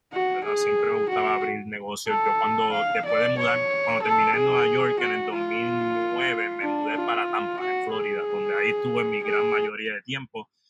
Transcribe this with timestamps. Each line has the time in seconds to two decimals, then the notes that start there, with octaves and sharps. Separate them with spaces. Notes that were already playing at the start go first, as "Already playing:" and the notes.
0.13 F#4
0.44 G#4
1.09 F#4
2.07 A4
2.72 F5
3.06 D5
3.38 C#5
4.02 A4
4.35 G#4
5.00 F#4
5.33 F4
6.62 D4
6.95 F4
7.60 F#4
7.92 G#4
9.23 G#4